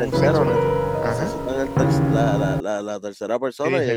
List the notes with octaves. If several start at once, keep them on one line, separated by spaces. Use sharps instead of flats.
F#2 C#3 E3 B4
A#4
B4
A#4
B4
D#5
D#2 C#3 E3